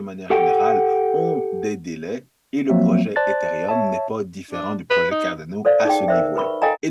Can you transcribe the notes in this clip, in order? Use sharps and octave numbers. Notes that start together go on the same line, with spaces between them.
G4 A4 F#5 G5
F3 F#3 A#3 C4 E5
C5 D5 A5 F#6 A6
C#5 E5 A5
D4
B4
D#4
A4 C5 D5 F5
D#4 G#4 G5
A#4 C5 E5
A#4 B4 B5 C#6
A4 D#5 F5 G5 G#5 A#5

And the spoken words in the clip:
manière générale ont des délais, et le projet Ethereum n'est pas différent du projet Cardano à ce niveau-là. Et